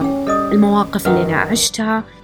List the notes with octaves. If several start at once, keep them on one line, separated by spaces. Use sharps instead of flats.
C#4 G#4 G5
G3 A4 D#5 D#6
F#2 D#3 A#4 B4 F#5 G5